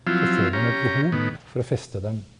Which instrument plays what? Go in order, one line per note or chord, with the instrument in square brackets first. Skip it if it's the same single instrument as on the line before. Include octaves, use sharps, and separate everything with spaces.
[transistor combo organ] F3 F#3 C4 E4 F4
C#4 G4 A#5
A2 D#3 B3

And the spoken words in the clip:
Så får man et behov for å feste dem